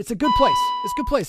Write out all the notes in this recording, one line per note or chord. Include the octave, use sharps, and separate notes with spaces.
B5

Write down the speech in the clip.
It's a good place. It's a good place.